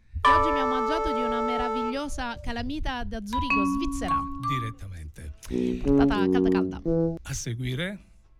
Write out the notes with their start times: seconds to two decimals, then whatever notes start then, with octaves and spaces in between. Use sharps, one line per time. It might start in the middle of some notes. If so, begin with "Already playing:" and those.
0.25 A4 D5 B5
3.33 B5
3.50 C#4
4.08 C#6
4.43 D6
5.51 B1
5.86 C#3
6.15 F#2
6.86 E3